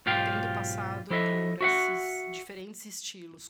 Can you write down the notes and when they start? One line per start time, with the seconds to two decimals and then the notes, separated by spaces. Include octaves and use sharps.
0.06 B1 G#2 F4 G4 F5 G5
1.10 F3 E4 A4 D#5 E5
1.61 F#4 E5 F#5